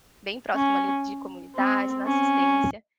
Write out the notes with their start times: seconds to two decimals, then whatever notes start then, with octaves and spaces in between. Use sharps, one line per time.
0.55 C#4
1.56 C4
2.07 C#4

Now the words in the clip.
bem próximo ali de comunidade, na assistência.